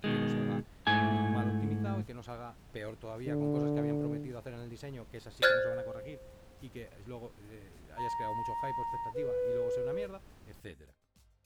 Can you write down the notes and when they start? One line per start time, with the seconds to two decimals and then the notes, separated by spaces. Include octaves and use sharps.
0.04 B2 D#3 G#3
0.87 G#2 A3 E4 G#5
3.26 D3
5.42 C5 D5 F6 F#6 G#6 A6
7.97 A#5
9.15 B4